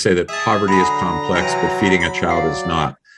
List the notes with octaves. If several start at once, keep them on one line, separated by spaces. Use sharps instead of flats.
G#4 E5 A5
D3 F#3 G#4 A#5 B5
C3 E3 F#3
F#3 B5
D5 F5 C7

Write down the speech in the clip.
say that poverty is complex, but feeding a child is not.